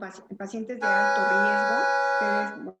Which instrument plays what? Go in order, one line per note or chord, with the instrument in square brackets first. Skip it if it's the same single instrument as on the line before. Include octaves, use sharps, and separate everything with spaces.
[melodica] C#4 B4 G#5